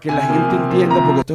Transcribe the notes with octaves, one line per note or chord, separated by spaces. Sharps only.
C3 G#5
F3 A#3
C3
F3 A#3
C3 A#5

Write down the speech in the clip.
que la gente entienda, porque esto